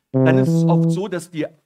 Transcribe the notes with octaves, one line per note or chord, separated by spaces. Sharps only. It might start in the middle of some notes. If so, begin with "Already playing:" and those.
C3
E3